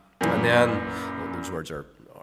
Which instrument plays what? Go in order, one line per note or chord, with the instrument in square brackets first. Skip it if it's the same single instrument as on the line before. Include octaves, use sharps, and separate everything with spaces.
[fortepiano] F#2 A#2 E3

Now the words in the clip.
And then, those words are